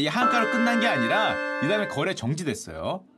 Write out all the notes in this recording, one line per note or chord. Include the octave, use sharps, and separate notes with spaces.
D4 C5 A5 E6